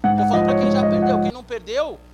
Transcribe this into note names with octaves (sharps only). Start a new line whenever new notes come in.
G#2 F#5
F#5
F3 D#5
C#5
G#2 C#5
D#5
F3
F#5